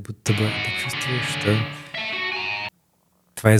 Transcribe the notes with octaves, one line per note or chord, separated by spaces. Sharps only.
G#2 E3
C#4 F#4
D3 C#4
E5 A5
F#4
G#5 A#5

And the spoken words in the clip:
будто бы ты чувствуешь, что твоя